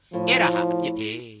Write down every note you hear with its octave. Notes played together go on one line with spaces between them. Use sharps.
A2 F3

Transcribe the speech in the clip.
အဲ့ဒါဟာအပြစ်ပဲ